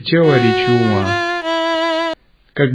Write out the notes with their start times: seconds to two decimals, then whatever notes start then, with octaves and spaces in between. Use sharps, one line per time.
0.25 F#4
1.04 F4
1.44 E4